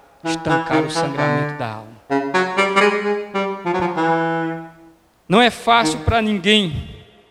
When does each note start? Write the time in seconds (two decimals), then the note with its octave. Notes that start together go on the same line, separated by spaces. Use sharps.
0.25 E3
0.48 E3
0.72 D#3
0.95 E3
1.17 D3
2.10 C#3
2.34 F#3
2.57 G3
2.76 G3
2.81 G#3
3.04 G#3
3.34 G3
3.66 F3
3.74 F#3
3.81 F3
3.97 E3
5.82 D#3